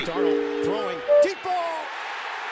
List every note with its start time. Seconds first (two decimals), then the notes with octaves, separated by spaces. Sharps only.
0.14 D4 G#4 A#4
0.74 B4 D#6
1.08 D5